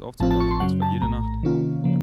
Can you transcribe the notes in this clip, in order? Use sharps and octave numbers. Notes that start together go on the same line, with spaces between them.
A1 A2 F3 C4 F4 A5
A5
C#6
C6
F#2 C#3 F#3 F#5
A5
A#1 A2 A3 A#5
C3 D#3 A#3 C#4 F4
C#3 F3 A#3